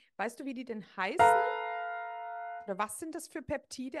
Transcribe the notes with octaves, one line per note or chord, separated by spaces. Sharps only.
A4 B4 F5 A#5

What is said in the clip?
Weißt du, wie die denn heißen? Oder was sind das für Peptide?